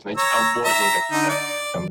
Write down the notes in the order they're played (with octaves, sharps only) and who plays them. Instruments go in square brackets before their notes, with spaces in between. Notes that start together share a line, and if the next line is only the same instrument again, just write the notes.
[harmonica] C#5 A#5 E6
E5 A#5
D3 D#4
D5